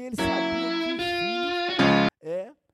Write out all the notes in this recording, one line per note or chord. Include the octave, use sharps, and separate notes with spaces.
F#3 A#3 C#4 E4
F4
F#4
C#2 C#3 F3 G#3 C#4 F4